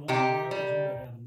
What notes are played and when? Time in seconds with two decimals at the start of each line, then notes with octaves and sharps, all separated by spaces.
0.08 C3 D#4 G4
0.51 G3